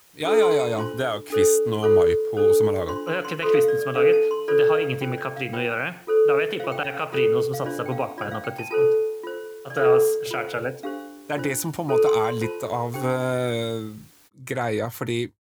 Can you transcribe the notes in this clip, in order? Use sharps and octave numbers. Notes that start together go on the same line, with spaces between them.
D4 F4 A4 C5 D6
C6
A5
D4 F4 C5 C6
D4 A4 C5
C6
F4 A4 C5 D6
D4 A4 C5
D4 F4 C5 C6
C6
C6
F4 A4 C5 C6
F5
D5
D5
D4 A4 C5 F5
A5
C6
F4 A4 C5 D5
D5
F5
F4 C5 G5
D5
F5
F4 C5 G5
F4 A4 C5
F4 C5 F5
G5
F5
F4 A4 C5
F5
D4 F4 C5 D5
G5
F5
F4 C5 D5
F5
G5
A5
F4 A4 C5 A5
F4 C5
D5
F4 A4 C5 F5
F4 C5
D4 G4 C5 F5
D4 F4 C5
F4 A4 C5 A5
C6
C6
F4 C5 A5
D4 G4 C5 G5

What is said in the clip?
Ja, ja, ja, ja. Det er jo Kvisten og Maipo som har laga. Og det er Kvisten som har laget, så det har ingenting med Caprino å gjøre. Da vil jeg tippe at det er Caprino som satte seg på bakbeina på et tidspunkt. At det har skåret seg litt. Det er det som på en måte er litt av uh, greia, fordi